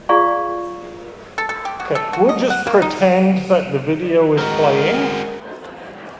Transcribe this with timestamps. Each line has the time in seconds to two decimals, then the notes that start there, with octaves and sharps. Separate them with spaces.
0.09 F4 G#4 D5 F5 A#5 C#6
1.38 A4
1.49 A4
1.65 G4
1.80 F#4
1.95 A4
2.13 F#4
2.29 D#5
2.50 F#5
2.67 A#3
2.82 D#4
4.38 G#3 C4 F#4 A#4